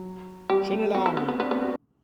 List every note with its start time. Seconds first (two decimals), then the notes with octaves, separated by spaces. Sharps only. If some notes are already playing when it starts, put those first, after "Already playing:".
Already playing: F#3
0.50 G3 G4
0.72 A3
0.95 B3 F#4
1.06 E4
1.17 B3 C4
1.29 B3
1.36 C4
1.40 B3 D4
1.51 B3
1.61 F#4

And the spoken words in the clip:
Yo no la amo